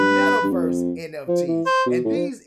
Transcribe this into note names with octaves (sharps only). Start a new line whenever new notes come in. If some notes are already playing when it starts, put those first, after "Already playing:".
Already playing: G2 B4
G2
F2
F3
E3
C5
B2
A2
F3